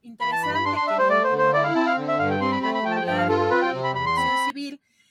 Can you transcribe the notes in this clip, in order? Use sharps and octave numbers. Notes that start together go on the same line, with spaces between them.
E3 B5
A5
G2 B5
B5
D4 C6
C6
G3 E5
C5
A3 D5
C5
D3
C5
E4 D5
F5
C4 A5
F5
D3
E5
G2 F5
G5
C4 C6
B5
A3 B5
B5
F3 G5
A5
G5
G2 G5
F5
F4 A4
A4
C4 B4
G5
C3
B5
E2 B5
C6
C4 B5